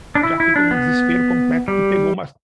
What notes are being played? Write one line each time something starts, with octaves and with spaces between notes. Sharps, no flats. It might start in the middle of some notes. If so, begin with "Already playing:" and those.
D4
E4
E4
D4
B3
G3